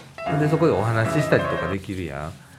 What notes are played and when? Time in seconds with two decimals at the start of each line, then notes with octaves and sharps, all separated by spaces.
0.18 E5
0.26 F#2 C#3 E3 F5
1.05 F#2 C#3 E3 E5
1.18 D#5
1.31 D5
1.39 C5
1.45 C#5
1.57 C5